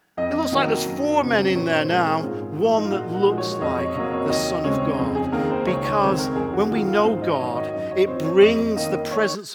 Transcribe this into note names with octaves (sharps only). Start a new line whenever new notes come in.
F2 D#5
D#3 F#3 A#3
F#2
C#3 F#3 C4
A#2 C#5
C5
G#3 C4 A#4
G#4
G#2 F4
F3 G#3
D#4
F4
A#2 F#4
F#4
F3 G#3
C#5
F2 D#5
C#5
C3 F#3 A#3 D#5
C#5
D#2 D#5
C#3 G#3 C4 C#5
F2
G#4
D#3 A#3 A#4
C5
C#2 C#5
C#5
C3 D#3 G#3 C4 C5
A#4
F2 G#4
F#4
D#3 F#3 F4
F4
G#2 C5
D#5
D#3 F#3 C#5
D#5
F#2 D#5
C#5
F3 C4 C5
C#5
F2 D#5
D#3 A#3 D#5
C#5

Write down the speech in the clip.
It looks like there's four men in there now, one that looks like the Son of God. Because when we know God, it brings the presence